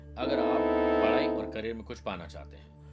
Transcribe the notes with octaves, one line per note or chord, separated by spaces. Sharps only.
B3 C4 D#4 E4 A4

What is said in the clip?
अगर आप पढ़ाई और करियर में कुछ पाना चाहते हैं,